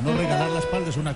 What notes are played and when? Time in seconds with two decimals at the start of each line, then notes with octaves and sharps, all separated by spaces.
0.08 A#3
0.16 C5
0.24 E4
0.32 F#4
0.40 B4